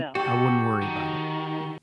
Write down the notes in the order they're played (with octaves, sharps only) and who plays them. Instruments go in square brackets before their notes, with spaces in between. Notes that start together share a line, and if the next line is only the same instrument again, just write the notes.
[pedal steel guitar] F#4 A4 [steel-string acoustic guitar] G4
[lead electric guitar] D#3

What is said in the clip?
You know. I wouldn't worry about it.